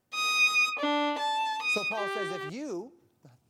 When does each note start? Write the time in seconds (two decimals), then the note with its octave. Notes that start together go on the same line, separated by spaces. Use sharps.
0.14 D#6
0.79 D4
1.19 A5
1.62 D#6
1.94 G4